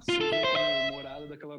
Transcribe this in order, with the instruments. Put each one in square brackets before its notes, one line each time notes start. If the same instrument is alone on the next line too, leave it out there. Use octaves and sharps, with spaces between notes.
[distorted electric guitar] F4
A4
E5
C5
E5